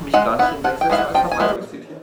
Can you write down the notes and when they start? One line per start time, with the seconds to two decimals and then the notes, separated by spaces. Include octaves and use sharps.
0.14 G#3 F#5
0.39 B3 F#5
0.43 E4
0.64 F3 F#5
0.81 G5
0.90 G#3 B3 E4 F5
0.98 F#5
1.14 F3 G5
1.32 G#5
1.40 G#3 B3 E4